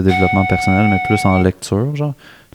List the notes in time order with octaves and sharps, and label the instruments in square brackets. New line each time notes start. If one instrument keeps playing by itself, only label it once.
[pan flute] F#5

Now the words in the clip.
développement personnel, mais plus en lecture, genre.